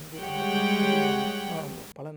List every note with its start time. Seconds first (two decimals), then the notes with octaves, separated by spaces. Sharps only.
0.19 G3 G#3 G4 C#5 F#5 G5